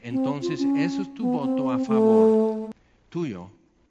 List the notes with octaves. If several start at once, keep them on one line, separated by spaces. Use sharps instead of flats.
C4
F4
C#4
B3
C4
A3